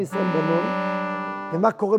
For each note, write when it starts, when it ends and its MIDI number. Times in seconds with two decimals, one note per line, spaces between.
0.12 1.34 54
0.12 1.57 55
0.12 1.63 62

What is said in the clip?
ישראל בנוי, ומה קורה